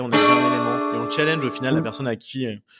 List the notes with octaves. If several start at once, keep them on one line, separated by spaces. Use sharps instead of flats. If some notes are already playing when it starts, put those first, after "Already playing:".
A3 D4 G#4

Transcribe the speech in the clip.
on a vu un élément et on challenge au final la mm. personne à qui euh,